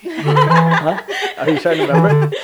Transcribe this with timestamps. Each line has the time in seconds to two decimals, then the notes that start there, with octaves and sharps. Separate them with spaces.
0.21 D3
0.49 E3
1.90 E3
2.09 D3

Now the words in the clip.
huh? Are you trying to remember?